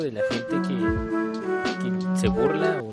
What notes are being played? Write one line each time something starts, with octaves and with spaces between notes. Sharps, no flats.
C5
F#3 E4
A3 E4
A3 E4
G3 F#4 G4
F#3
F#3
G3 A4
G4
F#4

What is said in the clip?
de la gente que, que se burla o